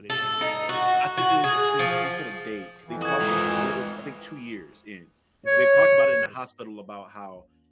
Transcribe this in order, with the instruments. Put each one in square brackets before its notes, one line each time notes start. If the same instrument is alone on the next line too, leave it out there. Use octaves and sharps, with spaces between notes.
[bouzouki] A4
D#4
F#4
F#4
G#4
F3
[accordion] F2 E3
[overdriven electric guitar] F#4 [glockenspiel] D#6 G#6
[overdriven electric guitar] G#2 D#3
[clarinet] C#5